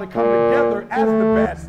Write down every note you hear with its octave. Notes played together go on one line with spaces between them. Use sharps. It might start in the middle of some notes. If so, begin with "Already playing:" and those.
A#2
A3